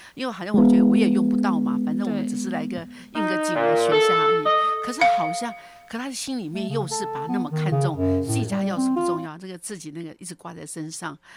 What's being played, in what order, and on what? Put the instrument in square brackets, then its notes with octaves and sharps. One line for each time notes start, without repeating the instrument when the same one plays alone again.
[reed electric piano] G#3 B3
[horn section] D#4
A#2
A4
D#5
[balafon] F5
[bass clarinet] A3
C#3
A4
B3
D#3
C#3
F#2
A2
G3
C4
F4